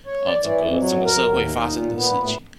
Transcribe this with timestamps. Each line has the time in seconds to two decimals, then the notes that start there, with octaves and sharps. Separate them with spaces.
0.06 C#5
0.27 D5
0.41 E3
0.63 F2
0.79 F#3
1.05 A#4
1.25 D#2
1.56 D#4
1.70 A#2
1.96 B3
2.19 A2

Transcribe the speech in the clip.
呃整个整个社会发生的事情。